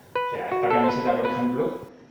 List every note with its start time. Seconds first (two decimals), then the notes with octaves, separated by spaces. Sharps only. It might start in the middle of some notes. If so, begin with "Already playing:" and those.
0.16 B4
0.52 F#4
0.70 A4
0.84 C5
0.88 B4
1.07 C5
1.25 B4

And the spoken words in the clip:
O sea, esta camiseta, por ejemplo,